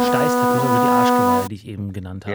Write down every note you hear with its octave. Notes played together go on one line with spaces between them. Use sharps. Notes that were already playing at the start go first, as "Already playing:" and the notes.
Already playing: B3
B3